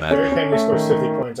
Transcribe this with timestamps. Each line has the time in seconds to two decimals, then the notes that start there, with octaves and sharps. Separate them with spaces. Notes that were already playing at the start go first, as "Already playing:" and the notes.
0.11 C#4
0.32 C#4
0.52 A3
0.72 D#3
0.91 D#3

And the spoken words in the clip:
matter Derrick Henry scores fifty points.